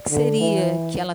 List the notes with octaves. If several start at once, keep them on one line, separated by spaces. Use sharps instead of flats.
D3
E3